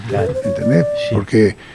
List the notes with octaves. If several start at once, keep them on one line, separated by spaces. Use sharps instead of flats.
G4
A4
B4
C5
C#5
D5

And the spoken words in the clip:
Claro. ¿Entendés? Sí. Porque